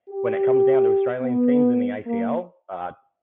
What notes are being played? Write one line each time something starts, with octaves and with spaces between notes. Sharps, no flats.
G4
B3
A#3